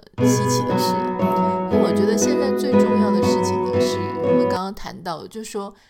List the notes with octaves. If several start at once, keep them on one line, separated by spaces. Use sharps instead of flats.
B2 B3 G#4
F#3 B3 F#4 C#5
F#3 E4 C#5
G#3 B3 E4 G#4
G#3 B3 F#4 B4
G#3 B3 F#4 B4
F#3 B3 F#4
E3 B3 F#4
B3 F#4 C#5